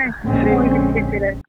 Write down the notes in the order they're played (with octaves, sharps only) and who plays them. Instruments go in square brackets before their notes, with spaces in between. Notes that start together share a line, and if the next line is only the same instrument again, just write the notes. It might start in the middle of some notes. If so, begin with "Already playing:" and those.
[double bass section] A#1 D3 G#3 C4 C#4